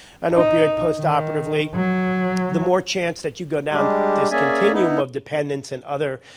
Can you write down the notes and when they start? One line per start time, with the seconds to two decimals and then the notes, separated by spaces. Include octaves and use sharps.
0.33 D#4
0.99 D#3
1.75 F#3
3.72 G3 G#3 D4 G4
4.31 A#3 C#4 G#4 D5 E5 G#5
4.72 B3 D#4 E4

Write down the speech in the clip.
an opioid postoperatively, the more chance that you go down this continuum of dependence and other